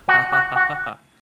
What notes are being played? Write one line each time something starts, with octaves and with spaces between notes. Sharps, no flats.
F#4
F#4
F#4